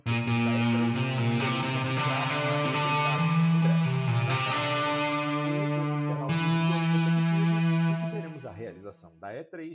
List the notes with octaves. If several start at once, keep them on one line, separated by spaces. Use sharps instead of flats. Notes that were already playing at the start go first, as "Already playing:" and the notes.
A#2
A#2
C3
A#2
C3
C3
C3
D3
C3
D3
C3
D3
E3
E3
C3
A#2
C3
D3
E3